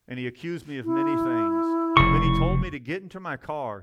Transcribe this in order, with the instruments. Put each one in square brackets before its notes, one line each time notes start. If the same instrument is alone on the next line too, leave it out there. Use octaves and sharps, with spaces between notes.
[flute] E4
[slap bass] F1 C#3 [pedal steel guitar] C#6